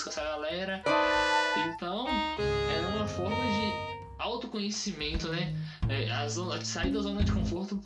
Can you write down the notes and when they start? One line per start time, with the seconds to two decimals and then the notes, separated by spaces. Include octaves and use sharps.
0.86 D#4 B4 C5 D5 E5 A5
2.05 D#4
2.38 G#1 C#2 G#3 G#4
2.86 G1 F2 D#5
3.28 A#4
5.14 D#3
5.82 A2
6.83 C#4
7.19 G#1 E2